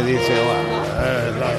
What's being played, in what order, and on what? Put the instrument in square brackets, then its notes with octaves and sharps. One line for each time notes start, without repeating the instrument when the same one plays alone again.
[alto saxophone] F4 [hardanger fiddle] A#4